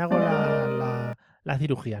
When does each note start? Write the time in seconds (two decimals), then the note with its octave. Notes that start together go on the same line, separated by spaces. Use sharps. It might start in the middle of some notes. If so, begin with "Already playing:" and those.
0.11 G#3 D5
0.22 D#5
0.30 A#4 D5